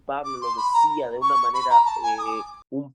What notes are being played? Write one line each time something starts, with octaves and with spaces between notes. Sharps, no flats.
D6
C6
B5
A#5
C#6
B5
A#5
A5
G#5
D#6
D6